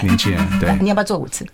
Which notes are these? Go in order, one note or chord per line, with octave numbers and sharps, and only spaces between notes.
A#3
G3
G3
G3
G3